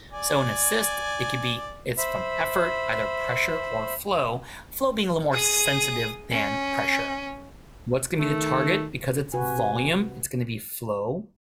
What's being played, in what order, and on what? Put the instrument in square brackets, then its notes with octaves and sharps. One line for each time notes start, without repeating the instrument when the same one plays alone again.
[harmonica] D5 G#5
[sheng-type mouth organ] C5 E5 B5
[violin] G#4 D#6
C#4
[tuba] D#3 [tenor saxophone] A3
[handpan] C3 F#4 B4 [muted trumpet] G#5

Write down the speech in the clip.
So an assist, it could be it's from effort, either pressure or flow. Flow being a little more sensitive than pressure. What's going to be the target? Because it's volume, it's going to be flow.